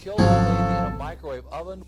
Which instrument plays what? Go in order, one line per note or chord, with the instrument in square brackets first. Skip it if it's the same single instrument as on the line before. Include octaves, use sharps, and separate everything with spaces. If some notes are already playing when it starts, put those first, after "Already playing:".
[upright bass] G#1 [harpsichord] C#3 F3 F#3 [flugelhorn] A4